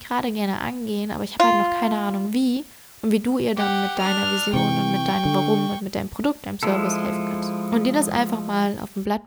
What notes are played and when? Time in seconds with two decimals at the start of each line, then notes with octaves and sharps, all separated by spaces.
1.40 F4
3.57 G4 F#5
3.99 D4 F6
4.53 C3 E3 G5 C#6
5.25 D3
6.63 F3 G#3 E4 A4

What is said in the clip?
gerade gerne angehen, aber ich habe halt noch keine Ahnung wie und wie du ihr dann mit deiner Vision und mit deinem Warum und mit deinem Produkt, deinem Service helfen kannst. Und dir das einfach mal auf ein Blatt